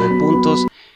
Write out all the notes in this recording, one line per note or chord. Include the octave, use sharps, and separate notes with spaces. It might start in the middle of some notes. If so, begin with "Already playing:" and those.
Already playing: F#3 B5
B3
B3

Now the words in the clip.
de puntos.